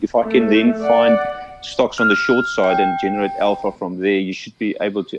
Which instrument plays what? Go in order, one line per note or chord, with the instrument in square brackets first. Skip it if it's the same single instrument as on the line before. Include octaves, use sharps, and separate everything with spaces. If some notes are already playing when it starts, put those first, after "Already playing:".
[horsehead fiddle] A3
D5 F#5
[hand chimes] F6
G5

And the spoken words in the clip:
If I can then find stocks on the short side and generate alpha from there, you should be able to